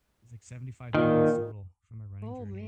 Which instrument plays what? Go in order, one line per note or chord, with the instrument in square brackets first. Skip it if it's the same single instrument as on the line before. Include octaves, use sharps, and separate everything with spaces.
[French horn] A#2 [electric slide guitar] D#3